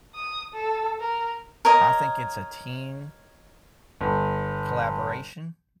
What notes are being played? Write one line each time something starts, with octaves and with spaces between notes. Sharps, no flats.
D#6
A4
A#4
A#4 C#5 D#5
G1